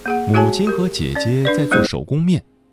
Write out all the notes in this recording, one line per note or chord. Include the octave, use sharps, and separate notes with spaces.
A#3 G#4 F#5
G#3 F#4 G#4 C#5 G#5 A5
G4 A#4
C#4 D5
D4 B4 D5
F#3 G#3 B3 E4 G#4 C5